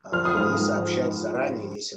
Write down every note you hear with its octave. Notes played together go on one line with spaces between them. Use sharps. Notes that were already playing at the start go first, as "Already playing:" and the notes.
F3 F6
D#6
G#2 F6
G#2
F3